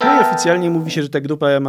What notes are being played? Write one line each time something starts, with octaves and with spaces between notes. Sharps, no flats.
B3 A4 A#4 E5 G5 A5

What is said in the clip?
No i oficjalnie mówi się, że ta grupa